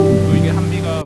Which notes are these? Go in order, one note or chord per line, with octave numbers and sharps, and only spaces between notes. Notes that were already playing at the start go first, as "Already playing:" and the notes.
Already playing: G2 E3 D4 G4
G2
E3